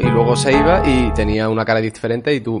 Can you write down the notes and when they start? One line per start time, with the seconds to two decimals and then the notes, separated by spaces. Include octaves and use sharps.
0.03 C#3 F#3 A3 G#4 B4
0.53 D1 A3 G#4 A4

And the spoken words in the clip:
y luego se iba y tenía una cara diferente y tú...